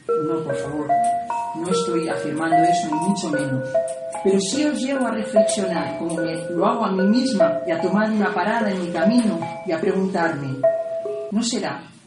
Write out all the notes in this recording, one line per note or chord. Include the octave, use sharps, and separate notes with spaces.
A#4
C#5
F5
A#5
A#4
C#5
F5
A#5
C5
E5
G#5
C5
C5
E5
G#5
C5
G#4
C5
E5
G#5
G#4
C5
E5
G#5
G#4
B4
E5
G#4